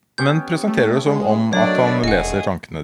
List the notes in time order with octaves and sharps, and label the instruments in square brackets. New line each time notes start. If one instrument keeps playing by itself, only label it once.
[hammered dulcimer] B3 C#4 G4 [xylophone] G6
[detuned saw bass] A3
G#3
[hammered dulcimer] D#3 A3 [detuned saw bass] F#3 [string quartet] D4 D5 [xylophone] C#5
[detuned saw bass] E1 [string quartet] G#4 [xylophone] D#5 F#5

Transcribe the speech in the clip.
men presenterer det som om at han leser tankene